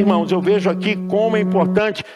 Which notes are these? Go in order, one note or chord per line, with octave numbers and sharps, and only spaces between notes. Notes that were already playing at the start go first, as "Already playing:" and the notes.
Already playing: G#3
F#3
F#3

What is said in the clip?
irmãos, eu vejo aqui como é importante